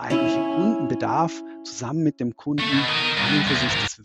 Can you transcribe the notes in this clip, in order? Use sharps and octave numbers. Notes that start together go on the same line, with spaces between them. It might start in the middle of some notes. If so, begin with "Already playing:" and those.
C#4 E4
A3
B2
A#4 D#5
G2 B3
D2
G#2 A#4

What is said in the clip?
eigentliche Kundenbedarf, zusammen mit dem Kunden an und für sich das